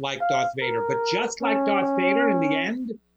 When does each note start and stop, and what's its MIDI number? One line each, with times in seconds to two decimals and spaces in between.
0.21 0.48 77
0.62 1.34 70
1.42 2.70 61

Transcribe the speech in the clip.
like Darth Vader. But just like Darth Vader in the end,